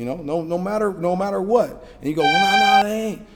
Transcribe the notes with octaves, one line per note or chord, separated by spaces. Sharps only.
G5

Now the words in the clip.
You know, no no matter no matter what. And you go, well, no, no, they ain't.